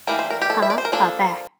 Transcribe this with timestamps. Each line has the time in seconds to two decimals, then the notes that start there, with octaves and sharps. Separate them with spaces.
0.07 E3 G3 A#3 D4 A#4
0.19 C5
0.30 A#4
0.42 G4
0.50 A4
0.62 E5
0.70 D5
0.78 C5
0.85 A#4
0.92 F3 A#3 D4 A4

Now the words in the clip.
好，宝贝儿，